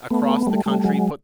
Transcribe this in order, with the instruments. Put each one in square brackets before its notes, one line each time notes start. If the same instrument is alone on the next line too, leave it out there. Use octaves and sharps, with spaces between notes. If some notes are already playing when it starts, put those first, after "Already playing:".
[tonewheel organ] A3 B3
G3 A3
G3 A3
F#3 G#3